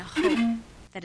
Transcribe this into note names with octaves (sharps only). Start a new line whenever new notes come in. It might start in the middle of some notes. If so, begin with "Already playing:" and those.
D#4
F#4
D#4
A#3